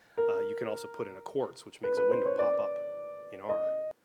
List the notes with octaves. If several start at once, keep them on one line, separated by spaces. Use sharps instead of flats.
A#4
B4
B4
C5
C#5
D5
D#5